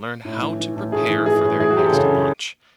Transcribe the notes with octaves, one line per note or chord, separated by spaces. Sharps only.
A2
E3
E3
A2
A2 G#4
E3
E3 G#4
A2
E3 G#4
F#4
F#2 G4
A4
C#3 G#4